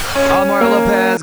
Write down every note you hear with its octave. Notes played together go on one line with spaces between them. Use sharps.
C#4
A#3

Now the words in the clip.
I'm Mario Lopez.